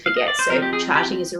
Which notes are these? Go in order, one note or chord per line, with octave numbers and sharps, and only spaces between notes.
F5
D#5
D5
C5
F3 C4 D#4 A#4
G4
G#4
G4